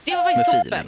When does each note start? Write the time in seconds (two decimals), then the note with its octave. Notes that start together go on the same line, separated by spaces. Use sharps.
0.10 G5
0.14 F5